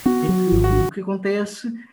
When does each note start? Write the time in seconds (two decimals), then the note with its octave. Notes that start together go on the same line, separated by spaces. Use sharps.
0.05 B3 F#4
0.29 F#3
0.52 G#1
0.64 F#4